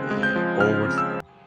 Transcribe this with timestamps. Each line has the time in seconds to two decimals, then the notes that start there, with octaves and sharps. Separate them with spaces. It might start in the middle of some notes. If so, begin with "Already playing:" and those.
Already playing: C#3 F3 G#3 C4 F#6
0.11 G#3
0.23 G6
0.36 F3
0.60 C#3 F6
0.84 C4
0.98 E6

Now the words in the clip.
covers